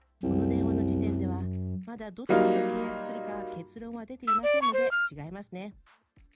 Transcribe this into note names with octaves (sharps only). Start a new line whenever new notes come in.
C2 F#2
F#3 G3 A#3 D#4 F4
E6
D5
C#6
C5
F6